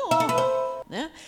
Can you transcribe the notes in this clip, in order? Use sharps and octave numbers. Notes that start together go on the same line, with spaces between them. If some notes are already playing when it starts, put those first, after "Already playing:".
E5
A4
B4
C5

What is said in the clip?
honra. Né?